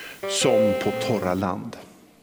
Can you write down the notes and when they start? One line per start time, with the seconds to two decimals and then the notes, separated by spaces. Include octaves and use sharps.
0.23 G3 G4
0.41 C4 G4 C5 D#5
0.92 A#2 A3 B3
1.09 E2 G2 F4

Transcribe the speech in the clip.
som på torra land.